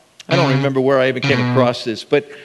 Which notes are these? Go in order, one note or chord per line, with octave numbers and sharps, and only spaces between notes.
C#3
C#3
B2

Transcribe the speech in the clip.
I don't remember where I even came across this, but,